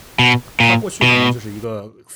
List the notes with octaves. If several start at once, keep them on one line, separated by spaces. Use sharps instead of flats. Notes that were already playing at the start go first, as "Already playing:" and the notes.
B2
A#2
B2